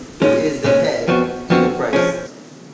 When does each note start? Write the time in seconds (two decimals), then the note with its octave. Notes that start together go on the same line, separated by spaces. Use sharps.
0.22 A#2 G#3 C#4
0.64 A#2 G#3 C#4
1.07 F2 F3 B3 F#4
1.50 F2 F3 B3 F#4
1.93 F3 G#3 C#4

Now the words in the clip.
who is the head, even Christ.